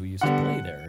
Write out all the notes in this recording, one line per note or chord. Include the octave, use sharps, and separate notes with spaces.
D3 G3 B3 F#5